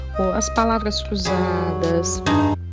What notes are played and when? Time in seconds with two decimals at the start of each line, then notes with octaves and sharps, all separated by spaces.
0.15 D#5
1.25 F#3 G3 G#4
2.26 G2 D#4 G#4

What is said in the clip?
as palavras cruzadas.